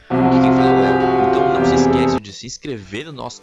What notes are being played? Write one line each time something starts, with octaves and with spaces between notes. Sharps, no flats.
C2 C3 F3 F#4
F#4
F4
F#4
G4
G#4
G4
F#4
F4
F4
F1 E2 C3 G4
G#4
A4